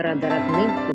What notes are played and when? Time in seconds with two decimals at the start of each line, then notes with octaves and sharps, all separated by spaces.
0.06 A1
0.22 C4
0.30 E5 A5
0.38 G2
0.49 C6
0.54 G3 E5 A5
0.69 A5
0.77 D5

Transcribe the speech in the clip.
рады родным и